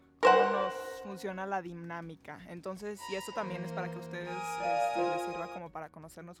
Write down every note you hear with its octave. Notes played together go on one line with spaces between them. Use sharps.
A#4 C5 F#5
A#5 B5
E3 A#3 C5
A#4 G#5 D#6
D5 F5
F4 C5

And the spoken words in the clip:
cómo nos funciona la dinámica. Entonces, y esto también es para que a ustedes este, les sirva como para conocernos